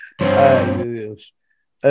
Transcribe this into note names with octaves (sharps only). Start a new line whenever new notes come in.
G2 F3 B3 C4 C5 C#5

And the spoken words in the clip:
Ai, meu Deus.